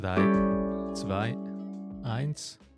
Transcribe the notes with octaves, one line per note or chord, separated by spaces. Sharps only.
G3 C#4 E4 G4 A4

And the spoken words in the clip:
3, 2, 1.